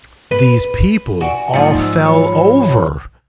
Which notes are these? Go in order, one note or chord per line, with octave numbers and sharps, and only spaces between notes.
B4
F#4 D5 G#5
G#2 F3 F#3 A#3 D#4
E6
C#5 B5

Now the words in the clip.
these people all fell over